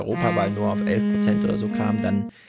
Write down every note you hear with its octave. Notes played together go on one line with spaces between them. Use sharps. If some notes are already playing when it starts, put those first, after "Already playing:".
F3
G#3
A#3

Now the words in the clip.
Europawahl nur auf 11 Prozent oder so kam, dann